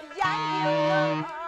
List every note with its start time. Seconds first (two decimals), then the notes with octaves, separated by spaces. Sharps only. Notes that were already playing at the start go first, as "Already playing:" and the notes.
0.25 D#3
0.64 D5